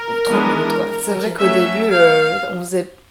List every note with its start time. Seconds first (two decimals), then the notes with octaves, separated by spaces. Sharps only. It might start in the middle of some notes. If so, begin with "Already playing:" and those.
Already playing: A#4
0.29 E3 G#3 B3 D4
1.38 F#3 A3 C#4 E5
1.92 F5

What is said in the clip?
30 minutes quoi. C'est vrai qu'au début, euh, on faisait